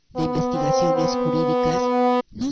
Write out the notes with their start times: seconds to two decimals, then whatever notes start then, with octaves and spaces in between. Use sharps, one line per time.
0.15 B3
0.55 C4
0.94 B3
1.73 B3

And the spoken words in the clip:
de investigaciones jurídicas, no